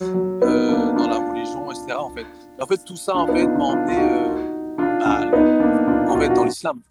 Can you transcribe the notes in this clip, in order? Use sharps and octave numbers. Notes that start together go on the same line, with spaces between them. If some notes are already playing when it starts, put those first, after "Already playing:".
Already playing: F#3
F#3
B3 D#4
A#3 D4
D4 F4
D4 F4
B3 D#4
D4 F4
D4 F4
D4 F4
F4
D#4 F#4
D4 F4
D4 F4
B3 D#4
A#3 D4
D4 F4
F#4
D4 F4
F#4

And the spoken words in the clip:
euh, dans la religion, etc. En fait, et en fait, tout ça, en fait, m'a emmené, bah, le- en fait, dans l'islam.